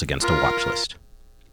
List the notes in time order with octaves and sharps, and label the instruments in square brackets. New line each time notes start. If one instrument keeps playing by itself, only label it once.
[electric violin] F4 A#4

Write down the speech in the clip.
against a watch list.